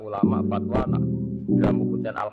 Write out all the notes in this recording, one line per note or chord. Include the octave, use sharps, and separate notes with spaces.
G2 F#3 A3
E1 E2 B2 G3 C4
C2 B2 F#3 B3 D4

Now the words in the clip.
ulama fatwa nak dalam Husain al